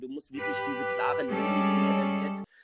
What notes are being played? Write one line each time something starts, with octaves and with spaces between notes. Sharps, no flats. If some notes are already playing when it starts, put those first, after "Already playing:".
G4 B4
G3 G#3 C#4 A4 D5